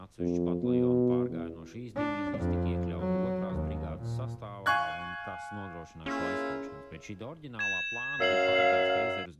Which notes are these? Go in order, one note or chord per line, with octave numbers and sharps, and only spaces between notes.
F2
B2
E2
D4
F2
F#3
D#2
A#2
F5 G#5 C#6 F#6 G#6
A#3 C#4 E4 F4 G#4
G#6 E7
F#2 F5 E6 C7 F#7